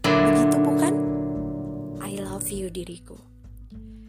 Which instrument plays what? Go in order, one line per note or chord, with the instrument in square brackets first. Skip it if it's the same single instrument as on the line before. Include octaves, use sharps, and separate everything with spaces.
[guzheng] A#2 D3 F#3 E4 D5